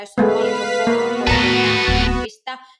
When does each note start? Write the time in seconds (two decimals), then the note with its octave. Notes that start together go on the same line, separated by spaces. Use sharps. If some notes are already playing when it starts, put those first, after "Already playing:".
0.18 G#3 A3 B3 B4 F5 B6
0.87 A#3 B3 F#4
1.27 D#2 A2 A4 B4 A5 A#5
1.88 D1